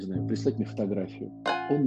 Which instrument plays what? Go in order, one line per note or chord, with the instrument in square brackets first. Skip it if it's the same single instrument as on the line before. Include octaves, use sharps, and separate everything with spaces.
[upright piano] A1
[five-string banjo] F4 F#5 G#5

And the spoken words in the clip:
знаю, прислать мне фотографию. Он